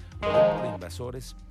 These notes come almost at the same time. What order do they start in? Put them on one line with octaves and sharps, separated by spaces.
G#3 D#3 D#4 F3